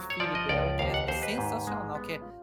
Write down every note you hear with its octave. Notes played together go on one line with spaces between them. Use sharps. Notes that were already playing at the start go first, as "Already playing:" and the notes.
Already playing: F#3
C#5
F3 D5
D#5
C#2 D5
D#2 F5
F#5
D#2 C5
B4
G#2
G#3
B3